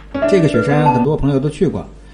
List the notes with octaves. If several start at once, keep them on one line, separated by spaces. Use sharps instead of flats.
C#4
D4 E5
B4
B3
A5